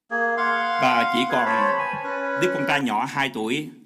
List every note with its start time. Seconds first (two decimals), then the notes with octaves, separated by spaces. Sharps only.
0.11 A#3 G#4
0.37 F5 F#5 C6
1.29 G#4 B4
1.46 C5 C#5 A5 B5
1.79 G#5
2.04 C#4 B4